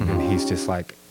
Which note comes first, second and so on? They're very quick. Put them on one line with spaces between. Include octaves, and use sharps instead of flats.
G4 F4 D#4 C#4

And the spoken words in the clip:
and Mhm. he's just like